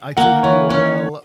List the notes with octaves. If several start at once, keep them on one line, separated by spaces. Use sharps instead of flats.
A#3 F#5
E3 C#5
C#4 C#5